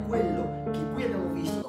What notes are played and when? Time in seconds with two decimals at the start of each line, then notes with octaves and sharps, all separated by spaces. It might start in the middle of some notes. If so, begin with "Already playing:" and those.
Already playing: D2 G#2
0.13 F3 F5
0.40 D3
0.66 A3
0.93 F#2
1.20 F#2
1.47 G#3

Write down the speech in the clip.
quello che qui abbiamo visto da